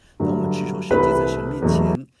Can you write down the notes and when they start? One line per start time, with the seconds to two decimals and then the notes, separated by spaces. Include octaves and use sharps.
0.20 G2 D3 F#3 A3
0.90 C2 C3 E3 A3 B4 B5
1.62 E2 B2 F#3 A3